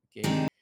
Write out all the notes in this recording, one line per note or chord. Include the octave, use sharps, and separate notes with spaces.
C3 D#3 G#3 D4